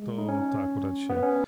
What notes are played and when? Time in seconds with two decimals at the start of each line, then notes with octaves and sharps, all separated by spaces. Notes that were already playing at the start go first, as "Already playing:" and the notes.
Already playing: G#3
0.18 D#4
0.29 C#4
1.09 B3
1.23 C#4